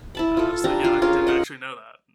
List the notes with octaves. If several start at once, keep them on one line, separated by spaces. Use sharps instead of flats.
E4 A5 B5
F4 A4
D4 G4 A#5
F4 F5
C#4 F4 G#4 A#4
D#5 F#5